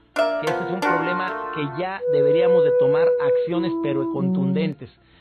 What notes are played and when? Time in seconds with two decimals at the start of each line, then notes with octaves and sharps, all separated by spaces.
0.16 A#3 D4 D5 E5 F5
0.47 F3 B3
0.82 D4 F4 F#4 A#4
1.28 A3
2.00 B4
3.52 E4
4.18 F#3